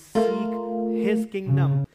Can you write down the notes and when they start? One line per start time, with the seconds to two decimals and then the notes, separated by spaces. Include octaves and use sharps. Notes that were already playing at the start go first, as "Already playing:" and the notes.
0.15 A3 F4 A#4
1.46 C#3